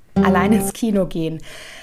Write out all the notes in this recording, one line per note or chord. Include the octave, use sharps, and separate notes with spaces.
E2 G3 G4
C3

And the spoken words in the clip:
Allein ins Kino gehen,